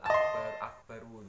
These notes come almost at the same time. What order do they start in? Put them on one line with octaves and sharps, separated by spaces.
A5 D#5 C6